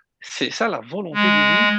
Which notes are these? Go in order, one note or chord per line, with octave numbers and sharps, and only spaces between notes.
G#3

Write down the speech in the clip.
c'est ça la volonté divine,